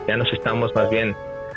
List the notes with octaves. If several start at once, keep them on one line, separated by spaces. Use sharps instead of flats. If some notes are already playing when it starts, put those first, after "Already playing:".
Already playing: F#4 G#4 A4
G#4 B4
G#4 B4
A4 C#5